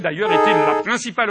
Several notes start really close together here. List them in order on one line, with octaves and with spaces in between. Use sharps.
A4 G#4 D#4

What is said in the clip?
d'ailleurs été la principale